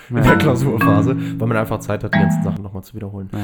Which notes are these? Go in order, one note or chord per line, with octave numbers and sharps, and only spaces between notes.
F#2 F#3 A3 E4 B5 F#6
A#2 E3 C#4
E3 G3 G#3 A#3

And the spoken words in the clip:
in der Klausurphase, weil man einfach Zeit hat, die ganzen Sachen nochmal zu wiederholen.